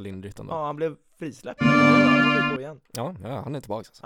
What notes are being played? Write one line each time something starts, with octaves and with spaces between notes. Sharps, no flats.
D3 A#3 B3 F4 D5